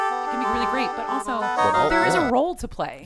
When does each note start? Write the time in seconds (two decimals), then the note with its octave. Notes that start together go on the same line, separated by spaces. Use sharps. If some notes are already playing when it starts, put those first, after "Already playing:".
Already playing: G4 A4
0.10 B3
0.26 D4
0.43 G#3
0.59 G#3
0.76 B3
0.92 D4
1.08 G#3
1.25 G#3
1.40 B3 A4 B4
1.57 D#4 C#5 D#5
1.73 F#3 D#5 F5
1.90 F#3 E5 F#5
2.06 B3